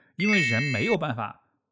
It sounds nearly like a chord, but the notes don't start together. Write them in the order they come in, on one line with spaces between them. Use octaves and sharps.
C7 E7 C#7 A#6 G7